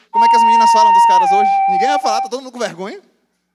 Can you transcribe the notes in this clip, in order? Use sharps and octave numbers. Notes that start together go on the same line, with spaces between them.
A#5
G5
G5